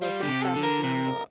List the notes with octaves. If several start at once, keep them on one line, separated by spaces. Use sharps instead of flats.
G3 F4
D3 G4
C3
A4
D3
A#4
C3 A#4